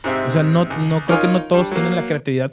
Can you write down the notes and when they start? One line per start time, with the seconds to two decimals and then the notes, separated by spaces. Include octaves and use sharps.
0.04 G#2 C3 C4 E5
0.70 C#2
1.08 C#4 D#4 F4 A#4 F5 G#5
1.54 G3 D4
1.72 F#3 A#3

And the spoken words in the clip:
O sea, no, no creo que no todos tienen la creatividad,